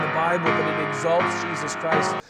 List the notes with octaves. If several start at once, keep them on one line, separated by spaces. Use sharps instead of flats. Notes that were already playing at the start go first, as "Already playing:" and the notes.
Already playing: G#1 G#2 D#3 F#3 B3
G#1 G#2 F3 G#3
G#1 G#2 F3
A#1 G#2 D#3 F#3